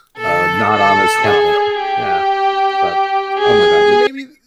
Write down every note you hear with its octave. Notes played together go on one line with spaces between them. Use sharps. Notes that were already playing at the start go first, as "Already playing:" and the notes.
A4
A4
G#4
G4
G#4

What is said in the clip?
uh, knot on his temple. Yeah, but Oh my god! Maybe